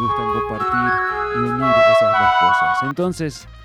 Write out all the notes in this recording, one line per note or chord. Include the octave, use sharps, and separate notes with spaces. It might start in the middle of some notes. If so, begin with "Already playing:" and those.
Already playing: C#6
G#4
F#4 E6
F#6
G#6
E6
G#4
E5 C#6
C#6
E6
F#5 B5
B5
C#6
C#6